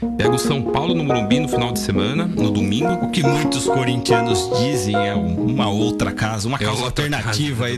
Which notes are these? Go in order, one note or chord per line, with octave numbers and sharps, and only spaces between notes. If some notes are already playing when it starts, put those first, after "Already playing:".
A#3
F4 G#4
A#3
F4 G#4
B3
F#4 A#4 D#5 F#5
B3
F#4 A#4 D#5 F#5
G#3
B3 D#4 G#4
G#3
B3 D#4 G#4
A#3
F4 A#4 F5
A#3
F4 A#4 F5
C#4
F#4 A#4 F5
C#4
F#4 A#4 F5
F#4
B4 F5
F#4
B4 F5
G#3
D#4 G#4
G#3
D#4 G#4
B3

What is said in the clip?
pega o São Paulo no Morumbi no final de semana, no domingo. O que muitos corintianos dizem é uma outra casa, uma é casa alternativa casa aí